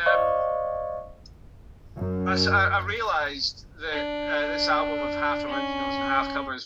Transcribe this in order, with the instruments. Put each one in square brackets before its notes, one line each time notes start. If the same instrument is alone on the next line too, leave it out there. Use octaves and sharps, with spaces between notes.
[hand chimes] C5 D5 D#5 F5 C#6
[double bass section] F#2
[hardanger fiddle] D4
C#4